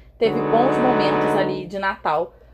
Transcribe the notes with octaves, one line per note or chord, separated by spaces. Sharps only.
D3 F#3 G#3 B3 D#4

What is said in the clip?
teve bons momentos ali de Natal,